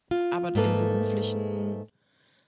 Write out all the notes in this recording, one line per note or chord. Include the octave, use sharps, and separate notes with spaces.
F4
G#2 A3 A#3 A4 B4